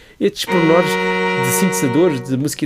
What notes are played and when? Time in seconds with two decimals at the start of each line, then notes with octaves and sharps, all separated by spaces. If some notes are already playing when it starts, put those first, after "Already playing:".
0.48 F#3 A#4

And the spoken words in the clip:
estes pormenores de sintetizadores, de música